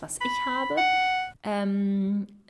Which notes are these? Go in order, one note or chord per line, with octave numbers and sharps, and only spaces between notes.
B5
F#5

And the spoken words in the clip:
was ich habe. Ähm,